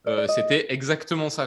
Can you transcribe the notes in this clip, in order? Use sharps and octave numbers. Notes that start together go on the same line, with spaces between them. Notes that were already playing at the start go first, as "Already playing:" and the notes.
D5
D5
D#5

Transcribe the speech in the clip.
Euh, c'était exactement ça.